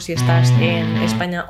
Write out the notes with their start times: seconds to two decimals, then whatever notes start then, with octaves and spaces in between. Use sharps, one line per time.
0.16 B2
0.55 A2
0.95 A2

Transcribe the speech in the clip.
si estás en España